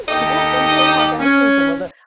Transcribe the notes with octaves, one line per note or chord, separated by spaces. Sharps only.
D#2 D#4 G4 A4 D#5
C#4